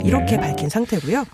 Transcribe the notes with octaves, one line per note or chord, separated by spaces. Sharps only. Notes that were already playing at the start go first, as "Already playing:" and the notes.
Already playing: F#2
F5
D3 G3 F#5